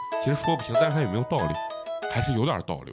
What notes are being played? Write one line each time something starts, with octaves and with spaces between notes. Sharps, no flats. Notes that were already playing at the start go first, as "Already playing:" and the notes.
Already playing: B5
E4 A4 D#5
A5
D#5
D#4 G#4 B4 D#5 E5
F#5
E4 B4 D#5 G#5
A5
D#5
E5
G#4 D#5 F#5
F#5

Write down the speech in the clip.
其实说不清，但是它有没有道理，还是有点道理。